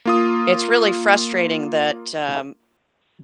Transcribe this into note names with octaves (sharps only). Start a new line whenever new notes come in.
A#3 F4 D#6